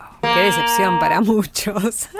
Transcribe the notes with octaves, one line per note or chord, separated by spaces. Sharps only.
A#3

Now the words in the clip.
¡Qué decepción para muchos!